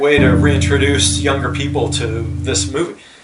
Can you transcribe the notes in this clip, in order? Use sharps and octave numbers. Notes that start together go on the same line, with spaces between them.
F2 A2 C#3 D4